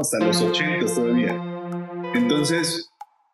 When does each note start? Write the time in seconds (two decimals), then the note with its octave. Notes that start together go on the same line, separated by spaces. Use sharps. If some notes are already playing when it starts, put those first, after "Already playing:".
0.21 F3 C5
2.04 B4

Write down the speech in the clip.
Hasta los 80 todavía. Entonces,